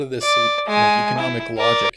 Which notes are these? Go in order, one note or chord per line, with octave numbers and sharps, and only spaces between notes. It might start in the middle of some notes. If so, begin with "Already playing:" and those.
D5
G#3 G#5
E4
A#4 D5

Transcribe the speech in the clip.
of this, like, economic logic